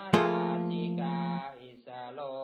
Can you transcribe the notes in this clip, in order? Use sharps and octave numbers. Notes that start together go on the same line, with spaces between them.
F3 A3 A#3 F4 G#4 A4